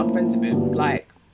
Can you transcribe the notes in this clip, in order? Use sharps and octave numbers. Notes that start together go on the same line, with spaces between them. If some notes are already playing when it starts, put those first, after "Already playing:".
Already playing: A2 F3 A#3 C#4 E4
G2 D3 F#3 B3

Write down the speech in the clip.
I'm friends with him." Like.